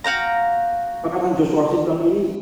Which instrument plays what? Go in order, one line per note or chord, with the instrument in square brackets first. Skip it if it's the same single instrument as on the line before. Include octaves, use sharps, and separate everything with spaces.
[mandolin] F#4 F5 G5 A#5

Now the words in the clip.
Perkataan George Washington ini